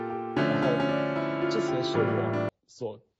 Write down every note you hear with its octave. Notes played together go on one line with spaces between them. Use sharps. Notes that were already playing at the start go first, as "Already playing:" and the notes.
Already playing: A#2 F4 G4 A4 A#4
G4
D3 F3 A3 C#4
C#4
C#4
D4
E4
F4
F4
G4
A2 E3 G3 A#3 F4
D4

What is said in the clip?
然后这些是我所